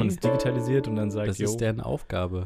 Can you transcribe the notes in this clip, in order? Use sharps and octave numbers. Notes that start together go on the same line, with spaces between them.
D4 E4 A4 C5 C#5